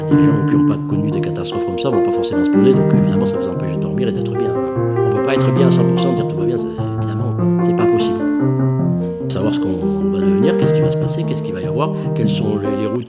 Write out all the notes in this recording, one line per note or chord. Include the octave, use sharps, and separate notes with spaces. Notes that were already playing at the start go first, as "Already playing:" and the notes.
Already playing: D#3
D3
D3
D3
D3
D#3
F4
A#3
F4
A#3
F4
A#3
D4
G3
D#3
G2
A#3
C4
D#3
G3
G3
A#2
G4
C4
A#2
G4
C4
C3
F3
A#4
F4
D#3
F4
A3
A2
A2
A2
F3
F4
F4
A3
D4
C3
C3
F2
A#3
C3
D4
A#3
G3
G3
G3
A#3
D#3
D#3
D#3
A3
A#3
D#3
G3
D#3
G2
G4
C4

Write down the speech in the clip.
des gens qui n'ont pas connu des catastrophes comme ça vont pas forcément se poser. Donc évidemment, ça vous empêche de dormir et d'être bien. Hein. On ne peut pas être bien à 100%, dire tout va bien. Évidemment, c'est pas possible savoir ce qu'on va devenir, qu'est-ce qui va se passer, qu'est-ce qu'il va y avoir, quelles sont les, routes